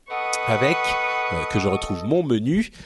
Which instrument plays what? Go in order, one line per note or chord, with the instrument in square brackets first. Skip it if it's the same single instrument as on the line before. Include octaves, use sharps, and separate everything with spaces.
[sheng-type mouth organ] A4 D#5 [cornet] B4 [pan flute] F#5 [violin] C#6 D#6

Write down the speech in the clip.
avec euh, que je retrouve mon menu,